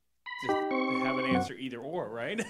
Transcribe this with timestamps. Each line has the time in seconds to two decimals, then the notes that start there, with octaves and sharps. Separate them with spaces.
0.26 B5
0.49 D#4 G4
0.71 C4 C#6
1.31 F#2 F#5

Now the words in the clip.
to, to have an answer either or, right?